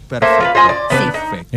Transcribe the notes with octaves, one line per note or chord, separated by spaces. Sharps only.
A3 A#3 C5 E5
F4 A#4 B4
F4 C5 D#5 G#5
D5
B3 D4 B4
D#4